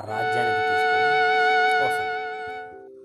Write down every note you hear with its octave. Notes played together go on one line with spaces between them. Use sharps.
A4 F#5